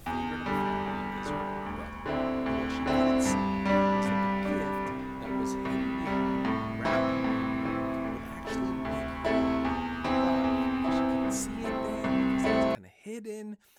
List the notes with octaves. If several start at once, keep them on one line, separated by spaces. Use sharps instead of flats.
E2
D3 G3
E2
D3 G3
D2
D3 C4 E4
D2
D3 C4 E4
G2
G3 D4
G2
G3 D4
C2
C3 G3
C2
C3 G3
A2
E3 C4 E4
A2
E3 C4 E4
D2
C3 A3 E4
D2
C3 A3 E4
E2
E3 C4 E4
E2
E3 C4 E4
C2
C3 A3 C4 E4
C2
C3 A3 C4 E4